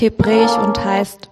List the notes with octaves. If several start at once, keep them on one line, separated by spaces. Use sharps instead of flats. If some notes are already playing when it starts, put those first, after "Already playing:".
A#4
A#3
C#4
A4
A#3